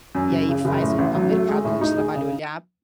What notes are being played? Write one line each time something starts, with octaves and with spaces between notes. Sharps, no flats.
F#2
F#1
C#3
F#1
A2
A1
F#3
A3
G#3
A2
D#4
G#4
C#3